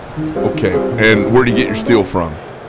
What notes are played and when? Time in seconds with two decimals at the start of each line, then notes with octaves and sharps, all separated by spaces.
0.17 D#3
0.35 G3 C4 F4 G#4
0.54 D#3
0.72 G3 C4 F4 G#4
0.91 A#2
1.11 G3 C4 E4
1.29 A#2
1.49 G3 C4 E4
1.68 A3
1.86 C#4 F#4